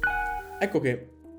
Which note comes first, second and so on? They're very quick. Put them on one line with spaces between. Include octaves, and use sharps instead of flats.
F#6 G#5 F#5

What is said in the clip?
Ecco che